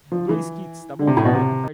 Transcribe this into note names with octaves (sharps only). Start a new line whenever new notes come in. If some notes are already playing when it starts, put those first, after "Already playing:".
F3
E3
D3
C3
A2
B2
C3